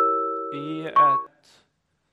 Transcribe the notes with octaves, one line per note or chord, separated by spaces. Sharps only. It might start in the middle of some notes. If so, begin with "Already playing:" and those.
Already playing: E4 G4 A#4 C#5 E6
C#6